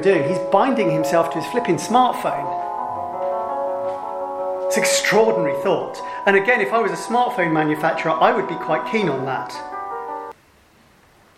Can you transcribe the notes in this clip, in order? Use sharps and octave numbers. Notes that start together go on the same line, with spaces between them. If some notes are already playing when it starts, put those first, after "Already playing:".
Already playing: G#4 C#5
E4
E4
G#4
C#5
E4
F3
G#3
B3
F3
F3
G#3
B3
F3
F3
G#3
B3
F3
F#3
A3
C#4
F#3
F#3
A3
C#4
F#3
F#3
A3
C#4
F#3
B3
D#4
G4
C5
B3
D#4
G4
C5
B3
D#4
G4
C5
B3
D#4
F#4
B3
B3
D#4
F#4
B3
B3
D#4
F#4
B3
D4
G4
A#4
D4